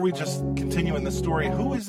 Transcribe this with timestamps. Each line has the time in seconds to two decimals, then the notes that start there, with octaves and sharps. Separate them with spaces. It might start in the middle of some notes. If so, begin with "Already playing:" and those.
0.11 C#3
0.26 F#3
0.41 C#2
0.56 C#2
0.71 C#3
0.85 F#3
1.01 C#2
1.15 C#2
1.30 C#3
1.45 F#3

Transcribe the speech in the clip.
we just continue in the story. Who is